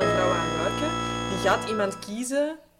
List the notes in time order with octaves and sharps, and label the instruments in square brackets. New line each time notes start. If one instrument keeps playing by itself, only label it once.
[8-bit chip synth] A#1 G#6 [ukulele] E4 G#4 D#5 [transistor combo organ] B4 E6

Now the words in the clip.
een vrouw aan ruiken, die gaat iemand kiezen